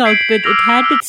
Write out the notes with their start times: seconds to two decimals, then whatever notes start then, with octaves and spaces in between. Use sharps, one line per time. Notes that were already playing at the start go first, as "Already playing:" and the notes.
0.04 G6 G#6 B6 C7 D7 F#7
0.43 D6 E6 F6 A#6 F7 F#7
0.83 D6 E6 F6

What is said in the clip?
out with, it had its